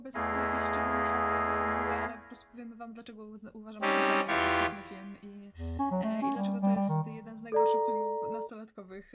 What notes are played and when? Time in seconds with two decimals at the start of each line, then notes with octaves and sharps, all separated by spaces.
0.15 E2 A3 E4 G#4 D#5 F5
3.82 G3 C4 C#4 D#4 G4
4.28 E2 E3 F4 G4 C#6
5.54 E2
5.79 C#4
5.91 F#3
6.03 A3
6.22 C#4
6.37 G3
6.62 G3
6.76 G3
6.89 D#3
7.52 A4 D5 A#5